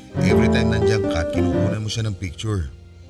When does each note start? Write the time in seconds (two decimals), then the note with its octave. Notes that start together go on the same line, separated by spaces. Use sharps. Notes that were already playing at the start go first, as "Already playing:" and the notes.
0.14 F#2 C#3 F#3
0.29 E2 G3 A3 F4 G4
0.82 G4
1.04 D4
1.34 C4 F4
1.52 G2 C3 F3 D4